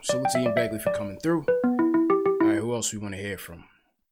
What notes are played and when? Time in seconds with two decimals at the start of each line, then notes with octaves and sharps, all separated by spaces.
0.09 D5
0.25 G5
0.35 E5
0.46 D5
0.57 E5
0.87 D5
1.48 B4
1.64 B3
1.79 E4
1.94 E4
2.10 G4
2.26 G4
2.40 E4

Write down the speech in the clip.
Salute to Ian Begley for coming through. All right, who else we want to hear from?